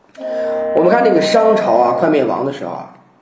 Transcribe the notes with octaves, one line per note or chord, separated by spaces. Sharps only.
A#3 C4 D#5